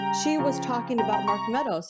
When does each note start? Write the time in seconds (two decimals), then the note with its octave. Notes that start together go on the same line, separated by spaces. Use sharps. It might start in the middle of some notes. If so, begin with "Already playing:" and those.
Already playing: C#3 G3 G5 A#5
0.38 C#3 F3
0.98 C3 G3 G5 A#5
1.13 G5 A#5
1.28 A#5 C#6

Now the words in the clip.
She was talking about Mark Meadows.